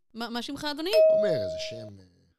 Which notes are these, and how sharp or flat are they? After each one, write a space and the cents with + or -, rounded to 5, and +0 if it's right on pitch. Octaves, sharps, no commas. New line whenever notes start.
D#5 +30